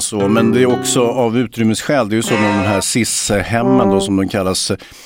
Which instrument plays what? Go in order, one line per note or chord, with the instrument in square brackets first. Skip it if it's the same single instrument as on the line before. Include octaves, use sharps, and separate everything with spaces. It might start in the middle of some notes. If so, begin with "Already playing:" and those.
[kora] C3
G2
F#4
[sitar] C3 G3
[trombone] G3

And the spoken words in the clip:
så, men det är också av utrymmesskäl. Det är ju så med de här SIS-hemmen då som de kallas.